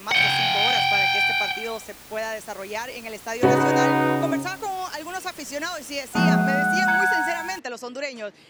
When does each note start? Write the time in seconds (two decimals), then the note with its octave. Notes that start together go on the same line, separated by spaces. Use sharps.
0.12 F#5 G5
3.43 C#3 D#4 F#4 B4
6.15 F3 G#3 A#3 F#5
6.88 A#5 G#6 C#7